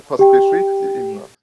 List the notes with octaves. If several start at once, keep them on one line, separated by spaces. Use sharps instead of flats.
G4 G5